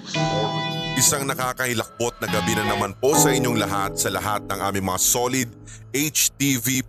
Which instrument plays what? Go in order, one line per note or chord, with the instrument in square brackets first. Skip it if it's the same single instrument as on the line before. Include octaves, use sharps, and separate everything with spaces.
[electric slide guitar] A#2 E3 G3 [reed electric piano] D#3 [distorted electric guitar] B4 [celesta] E5 G5
[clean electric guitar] F2 [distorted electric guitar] G#4 C#5
[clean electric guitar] F#4 B4 F5
[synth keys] D#3 B3 D4 G#4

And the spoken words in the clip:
Stories. Isang nakakahilakbot na gabi na naman po sa inyong lahat sa lahat ng aming mga solid HTV